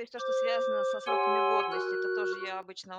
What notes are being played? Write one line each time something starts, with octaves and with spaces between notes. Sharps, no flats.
C5 D6
G4 C#5 F#5 G#5 C6 E6
F#4 A#4 F#6